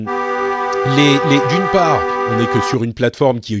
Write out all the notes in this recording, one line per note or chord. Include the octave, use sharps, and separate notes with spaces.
B3 G4